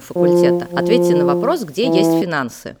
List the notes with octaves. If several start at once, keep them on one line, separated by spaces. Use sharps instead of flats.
F3
F3
E3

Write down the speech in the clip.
факультета, ответьте на вопрос, где есть финансы.